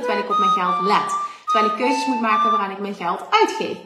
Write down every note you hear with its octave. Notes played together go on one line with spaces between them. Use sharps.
B4
D#6
D6
D#6
A5
D6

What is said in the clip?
terwijl ik op mijn geld let? Terwijl ik keuzes moet maken waaraan ik mijn geld uitgeef.